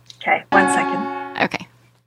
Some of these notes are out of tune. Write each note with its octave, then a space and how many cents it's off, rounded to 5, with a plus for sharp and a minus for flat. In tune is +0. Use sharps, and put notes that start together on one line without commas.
C#4 +0 F#4 -20 G#5 +45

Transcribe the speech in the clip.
Okay, one second. Okay.